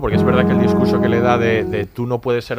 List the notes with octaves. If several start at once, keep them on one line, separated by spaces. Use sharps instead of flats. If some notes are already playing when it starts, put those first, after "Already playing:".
F#2 E3 G#3